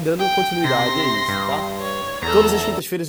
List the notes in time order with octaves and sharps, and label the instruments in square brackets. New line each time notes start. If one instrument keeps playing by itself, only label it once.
[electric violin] G5
[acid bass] C3 [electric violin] C6 A#6
[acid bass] G2
[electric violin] C#5
[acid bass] E2 [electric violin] A4 A#5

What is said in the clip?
dando continuidade a isso, tá? Todas as quintas-feiras